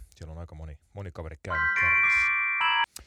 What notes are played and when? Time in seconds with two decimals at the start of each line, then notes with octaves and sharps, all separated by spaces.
1.50 C6 F6 G6 B6
1.76 C6 C#6 A6 A#6 C7 D7
2.03 D6 C7 D7
2.61 A#5 B5 E6 G#6 E7 F#7